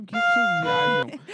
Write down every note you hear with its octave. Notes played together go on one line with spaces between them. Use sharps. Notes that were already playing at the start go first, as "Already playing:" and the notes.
F5
B4